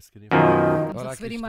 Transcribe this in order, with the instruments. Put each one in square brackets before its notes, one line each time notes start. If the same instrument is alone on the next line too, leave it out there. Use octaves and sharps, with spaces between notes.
[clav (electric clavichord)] F#2 B2 F3 [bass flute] D#3